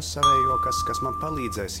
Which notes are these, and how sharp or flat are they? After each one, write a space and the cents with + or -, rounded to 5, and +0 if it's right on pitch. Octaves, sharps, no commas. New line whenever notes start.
D6 +10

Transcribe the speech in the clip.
savējo, kas, kas man palīdzēs